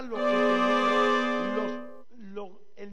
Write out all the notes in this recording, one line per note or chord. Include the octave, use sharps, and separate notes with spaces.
B3 G#4 C5 D5